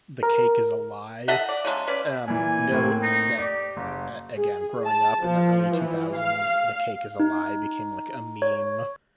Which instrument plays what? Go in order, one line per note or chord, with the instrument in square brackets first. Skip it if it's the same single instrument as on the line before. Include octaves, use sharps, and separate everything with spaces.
[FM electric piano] A#4
[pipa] A4 D#5 E5 F#5
D5
C#3 F#3 G#3 A4
C#4 B4 D5
[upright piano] A#2 E3 [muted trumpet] G#5
[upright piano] A2 A#3 C4
[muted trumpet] D#4
[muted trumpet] G4 [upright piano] D5
[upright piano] F#1
[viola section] G#4
A5
F3
E3
F5
[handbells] D#4
C#5